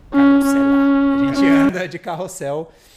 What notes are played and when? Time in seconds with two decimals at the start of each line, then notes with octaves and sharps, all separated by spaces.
0.14 C#4
0.45 C#4
1.36 C#4